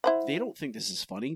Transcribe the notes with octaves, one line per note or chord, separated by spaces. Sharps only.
E4 C5 F#5